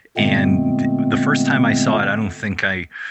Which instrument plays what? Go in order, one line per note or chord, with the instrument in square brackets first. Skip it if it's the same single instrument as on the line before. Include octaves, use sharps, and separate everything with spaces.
[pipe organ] A#2 D3 G#3 A3 B3 C4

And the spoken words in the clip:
And the first time I saw it, I don't think I